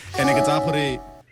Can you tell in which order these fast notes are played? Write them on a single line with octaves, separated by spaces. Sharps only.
F#4 D5 C#4 D#4 E5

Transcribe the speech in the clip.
ene ke tsaya gore